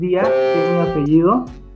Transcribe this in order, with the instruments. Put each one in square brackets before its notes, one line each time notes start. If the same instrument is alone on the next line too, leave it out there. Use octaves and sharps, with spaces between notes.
[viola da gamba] G4 [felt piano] C5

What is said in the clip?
Díaz, que es mi apellido,